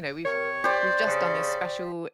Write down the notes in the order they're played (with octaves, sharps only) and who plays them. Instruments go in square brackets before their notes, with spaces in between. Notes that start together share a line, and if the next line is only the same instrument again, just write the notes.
[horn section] C3 C#5 [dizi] A#4
[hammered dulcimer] G4 C5 [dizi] D5
[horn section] C#3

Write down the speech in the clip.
know we've we've just done this special